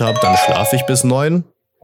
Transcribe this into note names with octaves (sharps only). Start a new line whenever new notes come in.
D#5
C#6
F#5
G#5
C#5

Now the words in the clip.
habe, dann schlafe ich bis 9.